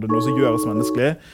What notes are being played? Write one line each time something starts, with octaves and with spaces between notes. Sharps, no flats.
D#4 A4 C#5 C#6
D#4 F#4 C#5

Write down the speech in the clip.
Det er noe som gjør oss menneskelig.